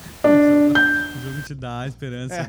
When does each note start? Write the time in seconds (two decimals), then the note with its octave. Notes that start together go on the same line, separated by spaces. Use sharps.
0.24 D4
0.75 G6